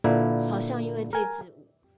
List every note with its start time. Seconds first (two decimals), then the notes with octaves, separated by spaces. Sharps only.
0.04 A#2 D3 A#3 E4 B4
1.13 A#4 G#5